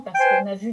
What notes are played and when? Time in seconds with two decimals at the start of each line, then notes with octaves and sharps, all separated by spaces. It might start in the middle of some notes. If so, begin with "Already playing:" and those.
0.13 G5
0.17 C5
0.20 G#5
0.24 B4